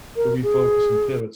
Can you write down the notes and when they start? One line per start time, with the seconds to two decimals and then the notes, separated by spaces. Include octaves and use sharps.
0.16 A#4
0.43 G#4